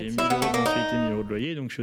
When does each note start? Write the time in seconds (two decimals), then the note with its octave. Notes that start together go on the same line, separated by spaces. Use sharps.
0.18 E4
0.30 B3
0.42 A3
0.54 A#3
0.66 D#4